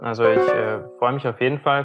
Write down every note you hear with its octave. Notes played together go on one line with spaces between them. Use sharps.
C5
F#4
D5